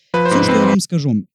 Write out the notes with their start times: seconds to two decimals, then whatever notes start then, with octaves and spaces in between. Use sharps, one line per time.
0.14 F3 B4
0.25 C5
0.31 G#2 B4
0.48 C4 B4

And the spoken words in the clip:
Все, что я вам скажу.